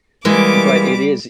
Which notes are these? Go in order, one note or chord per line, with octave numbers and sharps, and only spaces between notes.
E3 G3 G#3 A#3 D6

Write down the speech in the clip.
but it is